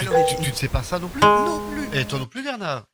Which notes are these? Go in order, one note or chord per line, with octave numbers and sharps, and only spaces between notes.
A#4 B4 G5
G#3